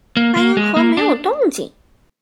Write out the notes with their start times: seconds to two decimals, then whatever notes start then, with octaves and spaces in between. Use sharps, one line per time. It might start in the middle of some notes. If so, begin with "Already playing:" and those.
0.17 A#3
0.37 A#3
0.57 G#3
0.76 A#3
0.97 D4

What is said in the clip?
八音盒没有动静。